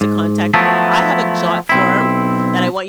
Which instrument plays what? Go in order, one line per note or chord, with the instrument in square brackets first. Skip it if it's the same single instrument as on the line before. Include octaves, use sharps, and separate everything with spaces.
[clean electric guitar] G#2
F3 F#3 A3 B3 E4
B1 C4 E4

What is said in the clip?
to contact me. I mm-hmm. have a JotForm Okay. that I want